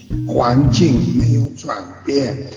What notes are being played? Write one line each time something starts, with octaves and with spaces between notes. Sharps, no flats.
B2 D#4
E2
A2 A3
F3
A#2